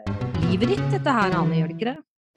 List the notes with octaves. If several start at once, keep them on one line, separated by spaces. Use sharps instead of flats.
G2
B2
F#2
B2
A2
B2
C#3
F#3
E3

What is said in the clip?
livet ditt, dette her, Ane, gjør det ikke det?